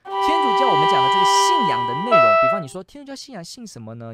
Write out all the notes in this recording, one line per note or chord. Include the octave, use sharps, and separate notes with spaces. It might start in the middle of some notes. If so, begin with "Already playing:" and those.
G4 B5
E5